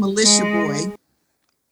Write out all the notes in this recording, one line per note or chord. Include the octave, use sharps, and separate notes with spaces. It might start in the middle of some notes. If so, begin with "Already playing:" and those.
G#3